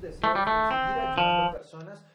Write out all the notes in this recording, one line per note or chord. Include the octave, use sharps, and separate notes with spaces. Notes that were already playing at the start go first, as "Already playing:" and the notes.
A3
G3
A3
C4
F3